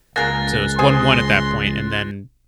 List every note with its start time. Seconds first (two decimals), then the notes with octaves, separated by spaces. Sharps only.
0.16 C#2 A#3 G#4 A#4 F#6 A6 A#6
0.79 G#4 C5 G#5 C6